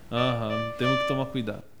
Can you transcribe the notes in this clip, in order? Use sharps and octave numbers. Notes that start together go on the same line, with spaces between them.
D5
D5
D5